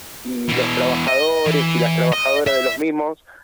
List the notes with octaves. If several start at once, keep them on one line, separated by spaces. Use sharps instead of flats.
B2 E3
D#5
E3
D#5
E5